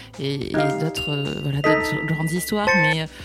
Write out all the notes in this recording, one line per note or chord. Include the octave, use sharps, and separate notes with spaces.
D#4 G4 F5
F7
D#4 A4 D#5 B6
C5 A5 A6 C#7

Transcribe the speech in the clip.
et, et d'autres, euh, voilà, d'autres grandes histoires. Mais euh,